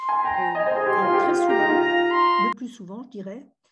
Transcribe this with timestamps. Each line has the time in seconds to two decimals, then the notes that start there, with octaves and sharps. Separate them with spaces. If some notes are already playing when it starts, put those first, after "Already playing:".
Already playing: C6
0.09 G#5
0.24 G5 A#5
0.55 D#5 G#5
0.66 C5
0.76 G#4
0.86 G4 C6
1.02 F4
1.14 G4
1.18 F4
1.48 G4 A#5
1.59 D#4
1.70 F4
1.80 A#5
2.11 C6